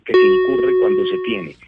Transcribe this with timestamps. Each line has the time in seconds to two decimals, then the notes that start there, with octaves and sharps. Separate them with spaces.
0.14 F#4